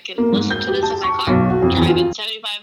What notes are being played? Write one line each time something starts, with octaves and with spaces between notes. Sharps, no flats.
A#3
G#2
G6
G4
A5
C#6
B1
F#4
F2
E2
F4